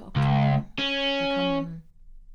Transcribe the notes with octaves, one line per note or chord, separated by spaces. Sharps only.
C#2
C#4